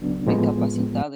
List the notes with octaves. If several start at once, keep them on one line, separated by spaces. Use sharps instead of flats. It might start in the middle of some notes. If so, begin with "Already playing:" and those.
Already playing: C#2 C#3 F#3 B3 D4
A2 F3 G#3 B3